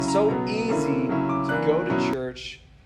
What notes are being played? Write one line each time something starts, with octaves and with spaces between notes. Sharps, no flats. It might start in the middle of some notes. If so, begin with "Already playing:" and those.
Already playing: C#3 F#3 C#4 E4
A#5
B2 F#3 B3
D3 A#3 C#4 E4
C#3 F#3 C#4 E4
D6
E3 A#3 D4 F#6
B2 F#3 C#4 E4